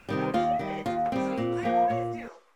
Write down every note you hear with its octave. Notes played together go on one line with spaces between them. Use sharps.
C3 D#3 G3
D#2 F4
D#3 G3
D#2 F4
D#3 G3 C4
A#2
F3 A#3
A#2